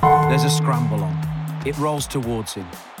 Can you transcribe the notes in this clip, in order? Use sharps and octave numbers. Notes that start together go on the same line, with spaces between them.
D#3 A4 F#5 C6